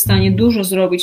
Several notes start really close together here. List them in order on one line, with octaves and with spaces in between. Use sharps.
A2 G3 F2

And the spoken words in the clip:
stanie dużo zrobić